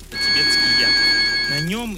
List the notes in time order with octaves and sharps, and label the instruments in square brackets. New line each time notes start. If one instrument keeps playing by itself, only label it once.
[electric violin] G#6 C#7